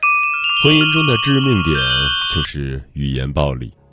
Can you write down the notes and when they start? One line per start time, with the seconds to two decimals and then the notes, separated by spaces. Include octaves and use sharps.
0.03 D6 D#7
0.19 D6 E7
0.34 F6
0.44 F7
0.49 D6
0.57 G7
0.65 C#6 F#7
0.81 F6
0.97 C#6
1.13 C#6
1.28 C#6
1.44 C#6
1.59 C#6
1.75 G6 G7
1.90 F#6 F#7
2.06 F#6 G7
2.22 C#6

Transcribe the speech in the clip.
婚姻中的致命点就是语言暴力，